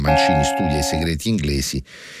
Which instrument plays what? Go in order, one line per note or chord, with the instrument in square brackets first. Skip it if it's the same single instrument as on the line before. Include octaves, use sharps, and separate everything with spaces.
[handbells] C#4 C#5 F5 F#5 G#5 A5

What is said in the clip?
Mancini studia i segreti inglesi